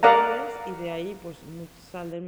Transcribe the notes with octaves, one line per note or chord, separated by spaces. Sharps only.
A#4 D5 F5 F#5 A#5